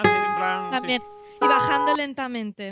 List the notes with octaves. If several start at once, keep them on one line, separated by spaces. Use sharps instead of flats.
G#4
G#4 B4